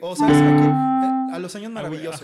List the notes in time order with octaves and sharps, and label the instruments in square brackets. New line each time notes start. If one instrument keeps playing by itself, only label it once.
[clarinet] D4
[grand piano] D3 [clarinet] C4